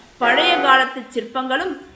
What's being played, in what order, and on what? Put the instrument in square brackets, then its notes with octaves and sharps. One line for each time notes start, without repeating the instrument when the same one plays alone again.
[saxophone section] F2 E3 F#3 [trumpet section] G#4 F#5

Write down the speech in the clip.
பழைய காலத்து சிற்பங்களும்